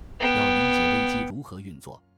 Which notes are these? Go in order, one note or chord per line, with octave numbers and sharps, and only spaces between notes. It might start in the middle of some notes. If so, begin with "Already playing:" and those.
B3 G5